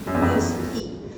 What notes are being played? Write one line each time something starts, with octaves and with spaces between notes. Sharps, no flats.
F#2
E2
F2
E2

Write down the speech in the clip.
二十亿。